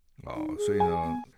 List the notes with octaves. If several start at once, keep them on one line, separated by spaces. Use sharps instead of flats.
D#4
G#4
G#5
B3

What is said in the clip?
啊，所以呢，